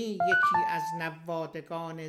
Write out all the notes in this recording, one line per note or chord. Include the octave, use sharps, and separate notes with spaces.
F5
F#6
D6
A5